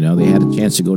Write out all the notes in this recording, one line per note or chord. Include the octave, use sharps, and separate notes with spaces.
C#3 G#3 D#4 F#4